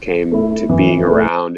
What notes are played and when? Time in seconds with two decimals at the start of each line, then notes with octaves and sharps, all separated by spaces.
0.32 A3 E4
0.70 E3
1.07 A3 E4